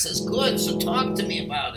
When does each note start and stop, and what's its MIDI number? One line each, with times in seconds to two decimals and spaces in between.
0.13 1.61 46
0.13 1.61 52
0.13 1.61 54
0.13 1.61 56